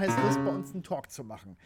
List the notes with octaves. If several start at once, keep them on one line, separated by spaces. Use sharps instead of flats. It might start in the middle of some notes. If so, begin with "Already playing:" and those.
A#2
C3
C#3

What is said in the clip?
hast Lust, bei uns einen Talk zu machen.